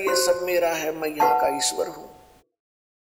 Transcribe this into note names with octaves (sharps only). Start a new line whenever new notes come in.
F#4 C5
B4 F#5 A5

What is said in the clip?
ये सब मेरा है, मैं यहाँ का ईश्वर हूँ।